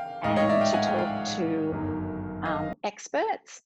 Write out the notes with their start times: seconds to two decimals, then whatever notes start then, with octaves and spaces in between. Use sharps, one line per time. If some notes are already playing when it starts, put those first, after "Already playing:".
Already playing: F5 G5
0.24 A1 G#2 D#3 G#3 D#5 F5
0.36 C#5 D#5
0.49 D5 E5
0.61 F5 G5
0.73 F#5 G#5
0.87 F5 G5
0.99 F5 G5
1.72 G1 F#2 D#3 F#3
2.46 D#5 F5